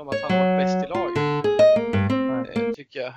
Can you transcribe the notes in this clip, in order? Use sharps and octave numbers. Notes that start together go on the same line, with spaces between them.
C#5
F#3
F4
D3
G#4
D#5
A#3
G2
C4
A#3